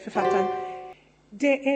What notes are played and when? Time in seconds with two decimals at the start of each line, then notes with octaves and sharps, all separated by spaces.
0.15 F#4
0.18 D5
0.21 C5
0.24 G4